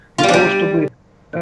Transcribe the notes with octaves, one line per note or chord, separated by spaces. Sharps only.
F4
G3
D4
G3